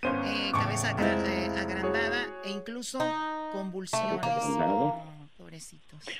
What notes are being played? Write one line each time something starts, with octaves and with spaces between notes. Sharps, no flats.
G#1 B3 C#4 C5 D#7
E2 A2 C#3 A5 C#6 D6
F1 C#2 G#3 C4 E4
F#4 G#4 C#5
D#4
A3
A#3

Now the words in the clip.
eh, cabeza eh, agrandada e incluso convulsiones. pobrecitos.